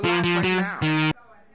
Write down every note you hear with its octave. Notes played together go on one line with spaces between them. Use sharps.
F3
F3
F#3
D#3